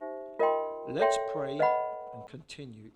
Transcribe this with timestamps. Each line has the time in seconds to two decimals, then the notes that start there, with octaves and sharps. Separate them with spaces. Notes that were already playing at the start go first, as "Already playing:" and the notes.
Already playing: D#4 G4 C5 E5
0.39 F4 A#4 D#5 G5 C6
0.99 A4 C#5 E5 G5 C6
1.59 B4 D#5 F#5 B5